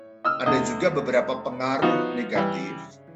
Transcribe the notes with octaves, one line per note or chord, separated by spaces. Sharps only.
D#5 E6 F6
E2 D3 D#5
F3 B3 D#4 F4 F#4
E3 G3